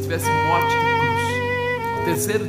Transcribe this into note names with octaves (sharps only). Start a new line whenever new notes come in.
A#4
B4
A#4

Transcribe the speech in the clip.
tivesse morte de cruz. Ao terceiro